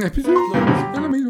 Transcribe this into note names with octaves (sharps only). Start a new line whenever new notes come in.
B3 E4 B4
A#5 C6
E2 G2 A#2 G3 A#3
A#1 F#2 B2 D3 G3
G4
F#2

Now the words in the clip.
Pues sí, lo mismo. Es lo mismo.